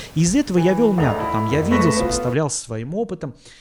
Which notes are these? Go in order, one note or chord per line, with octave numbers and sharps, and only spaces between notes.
E3
D2 A4 D#5 F7
E4
F#1
A3 B4 C#6 A#6 B6 E7
B3 F4